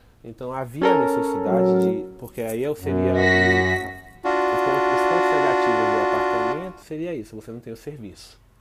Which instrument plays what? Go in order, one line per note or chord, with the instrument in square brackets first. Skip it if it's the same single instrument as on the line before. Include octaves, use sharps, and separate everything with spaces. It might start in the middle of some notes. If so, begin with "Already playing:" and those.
[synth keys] C#4 A4 A#4
[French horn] F#3
[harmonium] F#2
[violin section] F#4 A#6 B6
[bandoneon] D4 F4 F#4